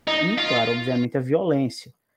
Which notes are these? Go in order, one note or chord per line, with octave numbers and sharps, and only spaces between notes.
D#4
F4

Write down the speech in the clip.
E, claro, obviamente, a violência.